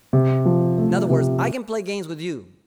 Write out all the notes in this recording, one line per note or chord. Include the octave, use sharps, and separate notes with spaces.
C3
F3
A3
C3